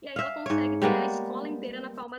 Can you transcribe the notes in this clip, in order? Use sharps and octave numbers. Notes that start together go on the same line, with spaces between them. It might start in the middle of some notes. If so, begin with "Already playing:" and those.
E5 F5
G#2 C#5
G3 G#3 A#3 B3